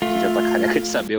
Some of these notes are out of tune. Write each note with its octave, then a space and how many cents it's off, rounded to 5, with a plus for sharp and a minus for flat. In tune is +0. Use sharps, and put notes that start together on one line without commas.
A3 +0 F4 +10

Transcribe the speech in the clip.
que já está careca de saber